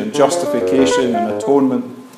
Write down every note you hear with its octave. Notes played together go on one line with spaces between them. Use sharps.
D3
F3
D4
F#2
E2
B4
F#2
F4
G#2
A3